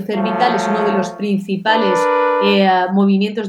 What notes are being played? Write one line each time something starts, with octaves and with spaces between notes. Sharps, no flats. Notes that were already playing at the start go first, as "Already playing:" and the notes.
F3 F#3 A3
D4 A#4 B4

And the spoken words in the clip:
cervical es uno de los principales eh, movimientos